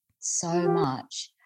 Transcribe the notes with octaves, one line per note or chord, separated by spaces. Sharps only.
F4
G4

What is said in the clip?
so much.